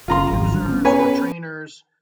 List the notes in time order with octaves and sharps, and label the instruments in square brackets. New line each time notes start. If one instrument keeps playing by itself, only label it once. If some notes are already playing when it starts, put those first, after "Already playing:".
[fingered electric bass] F#1 C#3 [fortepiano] F4 A#5 C6
[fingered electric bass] G#1 F2
G2 D3
B3 C#4
[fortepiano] B4 C#5 G#5
B4